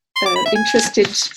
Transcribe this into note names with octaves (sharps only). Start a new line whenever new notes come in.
C6
D6
B5
E5
G#5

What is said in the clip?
uh, interested